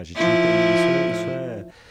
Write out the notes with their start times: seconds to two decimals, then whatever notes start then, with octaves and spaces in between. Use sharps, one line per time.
0.15 F3 E4